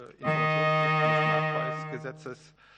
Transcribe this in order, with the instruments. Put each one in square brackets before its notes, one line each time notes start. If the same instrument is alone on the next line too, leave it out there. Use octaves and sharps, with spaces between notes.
[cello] D#3 [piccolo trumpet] D#5